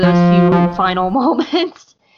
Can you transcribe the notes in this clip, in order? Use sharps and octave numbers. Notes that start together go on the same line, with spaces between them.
F3
F3